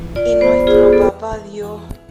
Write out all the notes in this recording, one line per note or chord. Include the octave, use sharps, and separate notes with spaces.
F4 D5
B3 C5
F4 G#4
B3 A4